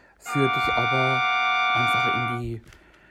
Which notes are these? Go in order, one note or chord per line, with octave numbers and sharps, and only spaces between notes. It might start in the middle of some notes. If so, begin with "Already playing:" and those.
A#3 F5 F#5 D6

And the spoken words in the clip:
führt dich aber einfach in die,